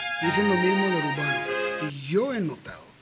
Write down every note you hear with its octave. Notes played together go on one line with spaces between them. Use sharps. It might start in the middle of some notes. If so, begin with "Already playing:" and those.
Already playing: F5 G#5
F3 G#3 D#4 G5 A#5
G#3 C#4 F4 F5 G#5
G#4 C5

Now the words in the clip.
dicen lo mismo de urbano. Y yo he notado